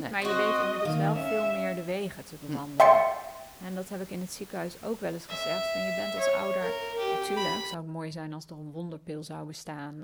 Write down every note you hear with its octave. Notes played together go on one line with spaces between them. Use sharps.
C4 F#4 D#5
D#3 A#3 F5
C#4 E5
E5 G5 C6 A6 C#7
E5
C#5
A#4
G4
B5